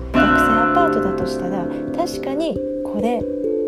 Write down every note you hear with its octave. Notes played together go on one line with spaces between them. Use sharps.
D2 C4 D4 E5 F5 F#6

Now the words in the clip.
学生アパートだとしたら確かにこれ